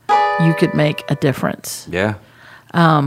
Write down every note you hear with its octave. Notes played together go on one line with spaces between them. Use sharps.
G#4 B4 D5